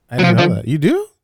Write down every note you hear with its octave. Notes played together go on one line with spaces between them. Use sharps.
F#3
F3
F3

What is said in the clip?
I didn't know that you do